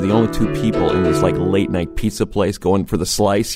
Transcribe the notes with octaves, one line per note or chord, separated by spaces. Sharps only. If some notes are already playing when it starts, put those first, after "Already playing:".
Already playing: B2 E4
E3 B3 D4 F#4
D3 F#3 A3
B2 B3 E4 A4
F#4 B4
D3 A3 E4 A4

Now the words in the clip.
the only two people in this like late night pizza place going for the slice,